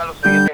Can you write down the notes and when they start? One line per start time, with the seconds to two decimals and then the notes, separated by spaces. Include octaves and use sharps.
0.23 D3 G3 G6